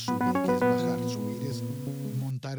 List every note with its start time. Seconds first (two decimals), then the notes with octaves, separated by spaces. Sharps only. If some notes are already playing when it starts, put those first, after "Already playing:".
Already playing: A#2
0.08 F#3 B3 B4
0.21 B3 B4
0.26 F#3
0.35 C#4 C#5
0.44 F#3 B3 B4
0.61 A#2 B3 B4
0.80 F3
0.98 A#2
1.15 G#3
1.34 A#2
1.51 A#2
1.70 C#3
1.87 C#3
2.05 G#3